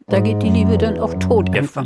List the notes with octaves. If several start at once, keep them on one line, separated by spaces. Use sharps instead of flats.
G#2
F#2
E2
F#2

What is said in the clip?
Da geht die Liebe dann auch tot irgendwann.